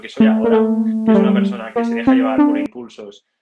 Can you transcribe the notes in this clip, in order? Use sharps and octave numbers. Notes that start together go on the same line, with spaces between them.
A3
A#3
A3
A3
G3
A#3
C4
D4